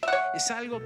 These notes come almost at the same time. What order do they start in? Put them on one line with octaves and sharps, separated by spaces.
E5 F#5 C#5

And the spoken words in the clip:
Es algo